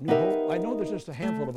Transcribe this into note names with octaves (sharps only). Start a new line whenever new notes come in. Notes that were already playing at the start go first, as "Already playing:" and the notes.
B3 D#4 G4 A#4 E5
A3